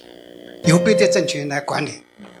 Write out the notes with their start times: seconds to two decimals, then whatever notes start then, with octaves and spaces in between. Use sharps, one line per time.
0.64 D#2 C#3 F3 A#3 C5 D#5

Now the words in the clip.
由别的政权来管理，